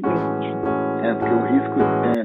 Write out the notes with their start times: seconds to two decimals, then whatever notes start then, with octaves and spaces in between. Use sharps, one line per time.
0.04 A2 E3 G#3 C#4 F#4
0.63 A2 E3 G#3 C#4 F#4
1.21 A2 E3 G#3 C#4 F#4
1.80 A2 E3 G#3 C#4 F#4